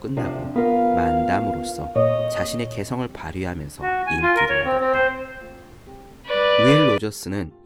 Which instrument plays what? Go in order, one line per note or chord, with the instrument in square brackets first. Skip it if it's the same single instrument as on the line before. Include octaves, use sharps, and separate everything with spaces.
[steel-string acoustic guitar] C3 F3 D4
[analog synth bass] B3 [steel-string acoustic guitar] F4 A#4 B4 [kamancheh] F5
[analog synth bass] A#2 [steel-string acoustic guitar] C#5 [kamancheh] D#5
[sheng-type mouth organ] F#4
G#5
F4
A#4
C#5
C4
C4
C5
[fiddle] B4 D5